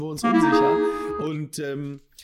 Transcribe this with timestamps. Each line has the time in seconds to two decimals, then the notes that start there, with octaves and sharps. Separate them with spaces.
0.24 A#3
0.33 E4
0.43 D#4
0.52 G#4